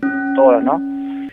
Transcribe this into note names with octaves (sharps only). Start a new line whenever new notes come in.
C#4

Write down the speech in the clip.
todas, ¿no?